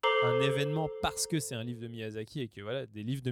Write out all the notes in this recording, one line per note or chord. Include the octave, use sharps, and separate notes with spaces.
A4 C5 A#5 D6 C7 G7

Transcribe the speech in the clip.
un événement parce que c'est un livre de Miyazaki et que voilà, des livres de